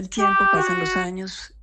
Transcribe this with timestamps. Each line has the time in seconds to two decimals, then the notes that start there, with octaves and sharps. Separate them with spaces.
0.19 G4
0.56 F#4